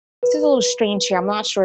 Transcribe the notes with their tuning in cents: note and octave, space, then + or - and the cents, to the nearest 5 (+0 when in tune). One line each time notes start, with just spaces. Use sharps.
B4 -10